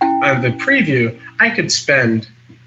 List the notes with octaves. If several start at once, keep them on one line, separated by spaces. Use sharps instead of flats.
C#4 E4 G5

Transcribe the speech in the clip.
on the preview. I could spend